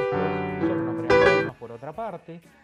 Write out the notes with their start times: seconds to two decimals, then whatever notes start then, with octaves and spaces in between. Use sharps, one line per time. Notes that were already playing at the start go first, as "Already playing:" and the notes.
Already playing: G4 B4
0.12 F#2 D3
0.61 A2 E3
1.10 A2 E3 G4 B4
1.21 C#5
1.26 G4 B4